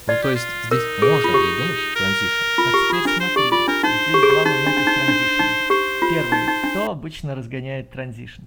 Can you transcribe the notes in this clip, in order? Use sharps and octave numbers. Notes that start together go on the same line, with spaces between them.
F4 D5
G4
F4
D#4 A#4
G#4
F4
G4
A#4
F4
G4
F4 G#4
D4 A#4
C5
G4 D5
F4 D5
D4 A#4
D#4 C5
G4
G#4
G4
D#4 C5
D4
D4
D#4
D4
D#4
G4 C5
F4
D#4
D#4
D4